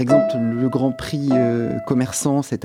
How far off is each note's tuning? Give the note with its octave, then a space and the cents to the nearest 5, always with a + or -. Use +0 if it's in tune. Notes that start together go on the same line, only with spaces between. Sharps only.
E5 -15
E5 +15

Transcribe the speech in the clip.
exemple, le Grand Prix euh, commerçant cette